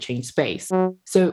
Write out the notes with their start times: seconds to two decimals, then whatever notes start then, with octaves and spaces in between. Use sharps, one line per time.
0.71 F#3